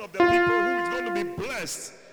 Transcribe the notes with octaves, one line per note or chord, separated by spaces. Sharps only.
F4